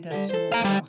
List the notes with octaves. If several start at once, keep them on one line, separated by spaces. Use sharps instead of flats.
D3 G3
A4 C5
F5 A#5
G3